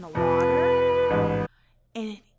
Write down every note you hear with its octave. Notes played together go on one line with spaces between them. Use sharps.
F2 C3 F3 B4
A1 G#2 G#3